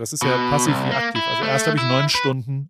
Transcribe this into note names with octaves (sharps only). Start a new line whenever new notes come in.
B2
C2
A#3
E4
A3
E4
B4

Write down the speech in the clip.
das ist ja passiv wie aktiv. Also erst habe ich neun Stunden